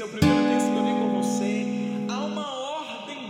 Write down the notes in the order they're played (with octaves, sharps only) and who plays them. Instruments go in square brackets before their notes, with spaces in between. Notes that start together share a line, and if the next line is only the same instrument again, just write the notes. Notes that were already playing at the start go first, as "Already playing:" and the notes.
[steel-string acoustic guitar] G#3 B3 D4 G#4